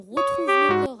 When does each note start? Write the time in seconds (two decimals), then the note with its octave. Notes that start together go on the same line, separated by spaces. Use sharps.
0.17 C#5 C#6 D#6
0.48 G4
0.69 G#2 F#4